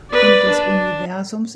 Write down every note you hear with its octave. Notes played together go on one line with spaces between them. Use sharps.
B4 D5
D4